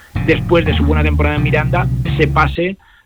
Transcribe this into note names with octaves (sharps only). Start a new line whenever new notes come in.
F1 A2 C#3
D#2 A3 A#3
B1 C#3 F3
C#2 E3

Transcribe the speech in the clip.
después de su buena temporada en Miranda, se pase